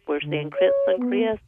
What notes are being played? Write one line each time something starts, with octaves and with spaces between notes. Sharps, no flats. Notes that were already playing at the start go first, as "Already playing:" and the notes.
D3
C#5
B3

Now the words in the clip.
We're seeing Crimson Crisp,